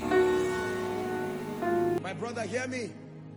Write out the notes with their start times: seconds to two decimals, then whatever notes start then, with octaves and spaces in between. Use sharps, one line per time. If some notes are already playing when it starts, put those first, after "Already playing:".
Already playing: B1 B2 A#3
0.11 F#4
1.62 F4